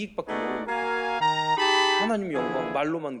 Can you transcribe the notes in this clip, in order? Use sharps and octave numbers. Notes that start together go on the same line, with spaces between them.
A3 B3 D#4 F#4 G#4 D5
A#3 F#4 A#4 F5 G#5
D#3 A#5
D#4 G4 G#4 A5 B5
D3 E3 F3 E4 G#4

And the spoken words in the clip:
이익밖에 모르니까 하나님 영광 말로만